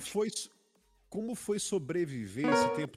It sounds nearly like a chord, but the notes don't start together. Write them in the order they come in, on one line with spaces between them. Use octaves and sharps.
B3 C#5 A#4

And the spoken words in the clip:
foi, como foi sobreviver esse tempo